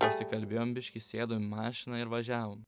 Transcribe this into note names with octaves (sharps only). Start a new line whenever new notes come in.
G3 A3 G#4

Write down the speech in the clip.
Pasikalbėjom biški, sėdom į mašiną ir važiavom.